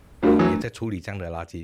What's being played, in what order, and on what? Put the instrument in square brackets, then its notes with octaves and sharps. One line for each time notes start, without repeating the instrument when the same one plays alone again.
[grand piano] F3 G3 [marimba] A3 D4 F#4 A#4
[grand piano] E3 F#3